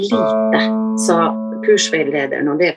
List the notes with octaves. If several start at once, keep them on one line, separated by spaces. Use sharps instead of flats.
A2 D6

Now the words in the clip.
lite, sa kursveilederen, og det